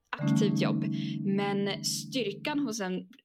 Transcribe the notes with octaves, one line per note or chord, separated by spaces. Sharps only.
D3 E3 G3 A3 C#4 D#4